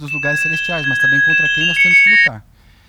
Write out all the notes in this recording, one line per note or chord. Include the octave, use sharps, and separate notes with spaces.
E7
G#6
E7
G7
G7
G#6
G#6
G#6
E7
G7
F7
C#7
C#7
A#6